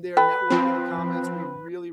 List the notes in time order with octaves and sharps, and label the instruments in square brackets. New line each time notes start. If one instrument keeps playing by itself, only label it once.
[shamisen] A4 G5 [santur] B4
[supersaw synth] F3 C4